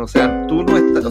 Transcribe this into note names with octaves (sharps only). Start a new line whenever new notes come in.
C4 G#4 B4 C5 D5 F#5
C4 E4 G4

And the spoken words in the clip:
O sea, tú no estás, o